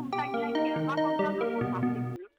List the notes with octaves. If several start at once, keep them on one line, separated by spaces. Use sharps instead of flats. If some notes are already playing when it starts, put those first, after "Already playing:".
Already playing: B2
G4
A#3
D#4
D#3
D#4
G3
A#3
B2
B2